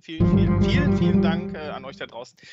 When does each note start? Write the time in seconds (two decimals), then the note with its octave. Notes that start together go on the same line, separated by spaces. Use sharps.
0.20 G#1 G2 F3
0.33 G3
0.46 F3
0.61 G3
0.74 F3
0.87 G3
1.01 F3
1.14 G3